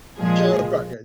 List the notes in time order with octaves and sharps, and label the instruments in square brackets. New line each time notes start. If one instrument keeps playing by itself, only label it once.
[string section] A#2 F3 G#3 G#4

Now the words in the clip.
Gerald Butler.